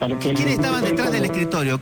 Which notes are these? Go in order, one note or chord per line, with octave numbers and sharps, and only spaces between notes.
C3
C3
E3
E3 C#5
E3
E3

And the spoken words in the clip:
¿Quiénes estaban detrás del escritorio?